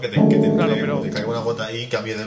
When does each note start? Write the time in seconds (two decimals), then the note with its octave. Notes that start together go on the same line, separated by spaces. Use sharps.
0.16 D3 D#3 F#3 G#3 A3 C#4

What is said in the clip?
Que te, que te, entre- Claro, pero- te caiga una gota ahí y cambie de